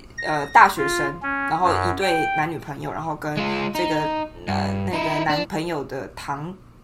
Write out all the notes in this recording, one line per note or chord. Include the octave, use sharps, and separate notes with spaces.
A#6
F4
C#4
F#2
G5
G#3 F4
D#4
G2
D#4 E4
D4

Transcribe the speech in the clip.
呃大学生，然后一对男女朋友，然后跟这个呃那个男朋友的堂